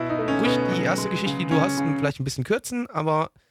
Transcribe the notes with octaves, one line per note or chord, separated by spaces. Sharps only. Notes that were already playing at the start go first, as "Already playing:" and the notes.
Already playing: B2 E4
D#4
A3
C#4
B2 B3
F#3
G#3
C#3
C#3 C#4
C#3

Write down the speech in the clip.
ruhig die erste Geschichte, die du hast, vielleicht ein bisschen kürzen, aber